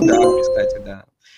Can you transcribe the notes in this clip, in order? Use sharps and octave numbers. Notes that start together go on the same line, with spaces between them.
E4
F#4
C5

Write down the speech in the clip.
Ну да, кстати, да.